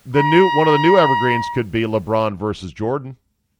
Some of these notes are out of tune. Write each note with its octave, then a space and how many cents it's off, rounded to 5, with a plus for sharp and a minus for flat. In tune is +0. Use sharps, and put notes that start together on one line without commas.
A#5 +35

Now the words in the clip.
The new one of the new evergreens could be LeBron versus Jordan.